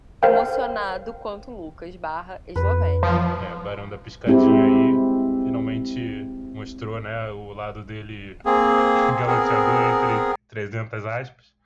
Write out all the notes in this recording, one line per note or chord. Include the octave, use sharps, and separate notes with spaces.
A#4 C5 F5 G5
F2 B4
F3
G#3 C4 E4 G4
A#3 C4 G#4
B3 C4 G#4 A#4